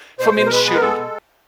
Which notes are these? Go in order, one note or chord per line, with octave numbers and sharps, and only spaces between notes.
B2 C5
B2
A#4
G#3 B4
B3
A#4
G#3 A4
B2